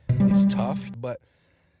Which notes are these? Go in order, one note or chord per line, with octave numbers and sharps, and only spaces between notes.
B2
G3
G3